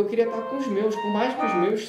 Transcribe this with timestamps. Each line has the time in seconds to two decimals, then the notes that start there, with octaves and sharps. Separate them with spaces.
0.23 C5
0.95 A#5
1.37 D4 D#4 G5